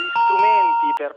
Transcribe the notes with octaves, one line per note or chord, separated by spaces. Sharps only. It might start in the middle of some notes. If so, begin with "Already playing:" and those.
Already playing: F6 F7
A#5
A#5